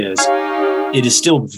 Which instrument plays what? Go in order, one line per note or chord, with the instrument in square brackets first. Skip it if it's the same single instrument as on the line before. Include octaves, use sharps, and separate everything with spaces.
[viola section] D#4 G4 [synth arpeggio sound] C#5 F5 G#5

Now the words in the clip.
is, it is still